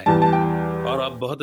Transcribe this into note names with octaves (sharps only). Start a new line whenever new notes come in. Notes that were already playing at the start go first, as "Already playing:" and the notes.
E2 E3 G3 A5
A5
G5